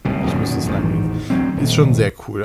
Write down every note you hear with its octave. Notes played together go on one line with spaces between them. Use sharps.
D1 C2 B2
B1 F#2 A#2 D#3
A1 E2 G#2 D#3
D2 F#3 C4
D#1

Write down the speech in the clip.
Das müsste Slime Green. Ist schon sehr cool.